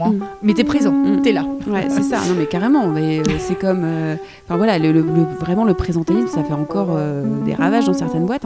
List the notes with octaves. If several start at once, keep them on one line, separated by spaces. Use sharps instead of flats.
G4
E4
D4
C#4
C#4
G4
A4
G4
G4
A4
G4
A4
G4
F#4
G4
A4
G4
E4
F#4
E4
F#4
D4
D4
E3
F#3
A3
A3
C#4
C#4
B3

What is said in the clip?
Hein. Mm. Mais t'es présent, mm. t'es là. Ouais, c'est ça. Non, mais carrément. Euh, c'est comme, enfin voilà, le, vraiment le présentalisme, ça fait encore des ravages dans certaines boîtes.